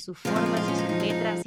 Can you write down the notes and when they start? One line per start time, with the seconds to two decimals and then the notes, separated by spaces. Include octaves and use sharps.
0.25 F2 F3 G#3 F4
0.36 F4
0.46 G#4
0.57 F4
0.68 C#4
0.79 D#4
0.89 D#4
1.00 G#4
1.10 D#4